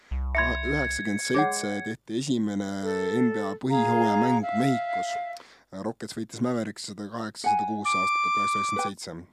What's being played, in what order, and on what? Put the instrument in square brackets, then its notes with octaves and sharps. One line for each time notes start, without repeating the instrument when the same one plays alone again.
[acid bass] C2
[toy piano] E5 B5 C6 [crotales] G#6 C#7
[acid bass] G#3 [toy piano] G#4 C#5 F#5
[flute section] A4
G#4 F5 A#5
E5 F5
[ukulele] F#5 G#5
[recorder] D6
[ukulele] B4 G5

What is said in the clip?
üheksakümmend seitse tehti esimene NBA põhihooajamäng Mehhikos. Rockets võitis Mavericks sada kaheksa, sada kuus aastal tuhat üheksasada üheksakümmend seitse.